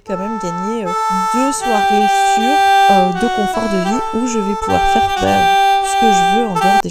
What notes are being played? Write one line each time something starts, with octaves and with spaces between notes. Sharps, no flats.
A4
A4
G4
G4
G4
F#4
E4
G4
A4
A4
G4
G4
F#4
G4
G4
A4
G4